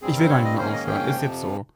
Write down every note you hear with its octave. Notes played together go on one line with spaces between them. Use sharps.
G2 G3 C4 G#4
A#4
C5
C#5
D#5
G#2 D#3 A#3 C#4 C5
D#5
G5
F2 C3 F3